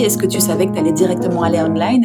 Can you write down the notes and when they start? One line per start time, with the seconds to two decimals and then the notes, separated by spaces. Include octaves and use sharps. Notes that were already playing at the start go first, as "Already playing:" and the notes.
Already playing: A#2 G#3
0.12 A#2
0.34 G#3
0.55 G#3
0.77 D#4
0.98 A#2
1.20 B3
1.42 G#2
1.64 G#3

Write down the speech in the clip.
Est-ce que tu savais que tu allais directement aller online?